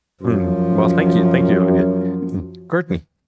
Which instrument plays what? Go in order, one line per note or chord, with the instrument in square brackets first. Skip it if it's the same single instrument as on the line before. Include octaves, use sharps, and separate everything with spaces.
[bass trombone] F#2 [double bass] F3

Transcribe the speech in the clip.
Hmm. Well, thank you, thank you, Olivier. Hmm. Courtney,